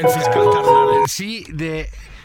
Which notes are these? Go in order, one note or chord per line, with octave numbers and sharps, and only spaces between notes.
B4 F#5
G#5
G#4
B5
B4 A#5